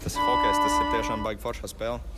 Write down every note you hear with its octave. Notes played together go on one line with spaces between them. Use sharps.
D4 B5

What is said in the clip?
Tas hokejs, tas ir tiešām baigi forša spēle.